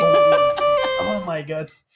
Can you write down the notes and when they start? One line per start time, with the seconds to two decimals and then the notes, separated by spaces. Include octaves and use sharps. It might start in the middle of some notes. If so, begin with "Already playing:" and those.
Already playing: D5
0.37 D5
0.60 D5
0.78 C5